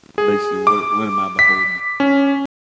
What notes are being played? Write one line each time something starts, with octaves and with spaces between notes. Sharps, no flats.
G#4
D6
B6
C#4